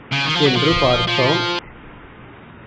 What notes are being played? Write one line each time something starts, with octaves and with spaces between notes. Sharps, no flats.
C#3
D#3
F3
F#3
F3
F3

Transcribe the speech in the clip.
என்று பார்த்தோம்.